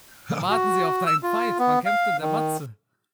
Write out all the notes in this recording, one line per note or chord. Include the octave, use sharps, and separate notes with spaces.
F#4
E6
F4
B3
F5
D#3